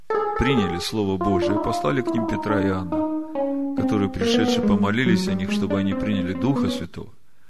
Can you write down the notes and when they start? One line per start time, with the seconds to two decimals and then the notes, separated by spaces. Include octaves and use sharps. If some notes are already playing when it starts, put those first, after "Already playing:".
0.10 A4
0.15 G#4
0.36 A4
0.50 G#4
0.57 G4
1.21 F4
1.42 D4
1.50 D#4
1.56 E4
1.64 F4
1.85 F4
2.07 E4
2.18 E4
2.28 D#4
2.50 D4
2.92 D#4
3.35 C#4
3.78 C4
4.21 A#3
4.34 B3
4.48 A#3
4.63 G#3
5.06 F#3
5.27 G3
5.48 G#3
5.70 D4
5.92 C4
6.13 C4
6.35 C4
6.56 B3
6.68 C#4